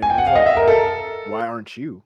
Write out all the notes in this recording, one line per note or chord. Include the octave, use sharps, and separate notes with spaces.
G#5
G5
F#5
F5
D#5
E5
A#4
A4